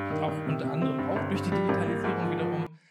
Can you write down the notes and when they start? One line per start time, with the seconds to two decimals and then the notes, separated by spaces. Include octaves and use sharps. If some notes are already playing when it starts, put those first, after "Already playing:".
Already playing: G2
0.10 D#3
0.28 D#3
0.46 C3
0.64 C3
0.82 C4
0.98 G2
1.16 G1
1.34 G2
1.52 G3
1.69 G#1
1.86 A#3
2.04 G#2
2.22 F3
2.40 F3